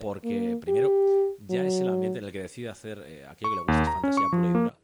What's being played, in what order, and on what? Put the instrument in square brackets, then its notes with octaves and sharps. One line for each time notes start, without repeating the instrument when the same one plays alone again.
[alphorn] A#3
G4
F#3
[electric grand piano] C#6
D#2
A#5
C#4
C#6
F3
A#3